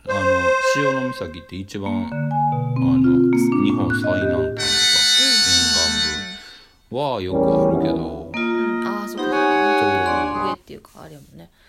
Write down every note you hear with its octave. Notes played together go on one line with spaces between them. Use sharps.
C5
A#3
D3
G#5
B2
C4
F4
A#3
D4
A2
F#6
D#5
G4
A3 F#5
A1 E2 G3 C#4 A#4
D#3 E3 B3 C#4 E4
A#3 F4 D#5
B3 D#4 G4 C5
C#5 F#5 G#5
D4 D5 C6
B2 G3 G#4